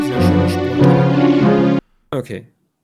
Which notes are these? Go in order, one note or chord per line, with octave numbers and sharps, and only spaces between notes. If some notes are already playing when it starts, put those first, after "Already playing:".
Already playing: D4 F#4
F#2 F3 B3
C#3 F3 B3 C#4 F4
D4 F#4
C#3 F3 G#3 C#4 F4